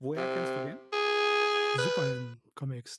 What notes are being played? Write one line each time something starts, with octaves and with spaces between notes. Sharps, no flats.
C3
G#4
B4